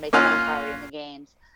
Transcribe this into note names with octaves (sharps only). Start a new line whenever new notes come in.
A#3 C#4 F4 F5 F#5